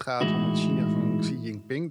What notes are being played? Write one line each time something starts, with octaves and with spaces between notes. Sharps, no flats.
A2 E3 G#3 D#4 E4 F#4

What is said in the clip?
gaat om het China van Xi Jinping,